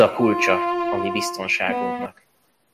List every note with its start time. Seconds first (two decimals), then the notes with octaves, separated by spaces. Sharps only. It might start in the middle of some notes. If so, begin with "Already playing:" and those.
0.16 F4
1.64 B3